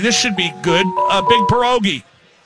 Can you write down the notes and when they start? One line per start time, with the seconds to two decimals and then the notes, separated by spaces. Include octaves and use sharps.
0.08 A#4 F#5
0.37 F#4 G#5
0.67 F#4 A#5
0.97 D5 B5
1.27 A#4 B5